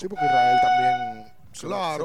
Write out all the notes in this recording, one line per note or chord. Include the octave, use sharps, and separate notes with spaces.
F#5